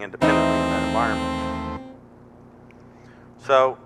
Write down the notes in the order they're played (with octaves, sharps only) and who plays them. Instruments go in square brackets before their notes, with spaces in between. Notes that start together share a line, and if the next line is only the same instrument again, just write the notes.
[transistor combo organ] D#2 A3 C5 [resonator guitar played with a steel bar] E3 D#4 D#5 [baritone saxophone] C4